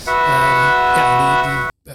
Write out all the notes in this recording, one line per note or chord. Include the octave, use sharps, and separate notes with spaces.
F#4 B4 E5 F#5